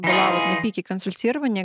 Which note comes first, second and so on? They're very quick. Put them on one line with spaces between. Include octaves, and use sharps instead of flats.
E3 D#4 F4 G#4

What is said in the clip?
была вот на пике консультирования,